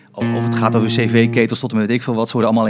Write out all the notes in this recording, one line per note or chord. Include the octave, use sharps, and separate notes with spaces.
A#2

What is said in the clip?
Of het gaat over cv-ketels tot en met weet ik veel wat, ze worden allemaal